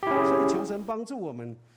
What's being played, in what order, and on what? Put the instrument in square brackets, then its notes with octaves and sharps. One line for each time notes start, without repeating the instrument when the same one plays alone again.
[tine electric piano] G4
E4
C#4
G#4